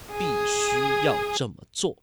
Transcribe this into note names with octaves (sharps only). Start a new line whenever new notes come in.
G#4